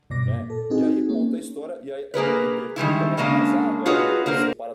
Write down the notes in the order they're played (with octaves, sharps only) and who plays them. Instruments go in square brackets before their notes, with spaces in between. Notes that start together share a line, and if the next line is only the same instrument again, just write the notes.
[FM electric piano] G2 B2 D5 D6 A#6
A#2
A4
C4 D#4 F#4 G#4
A#3 C#4
[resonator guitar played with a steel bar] A#3 G#4 A#4 B4
D#3 G3 G#3 E4
C#3 G#3 A#3 C#4 D4
F4 F#4 G#4 B4 C#5 D#5
A#3 D4 A#4 C5